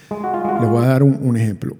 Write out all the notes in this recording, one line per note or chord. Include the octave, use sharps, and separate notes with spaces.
G#3
F#4
F4
G#3 F#4
F4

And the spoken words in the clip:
Les voy a dar un, ejemplo.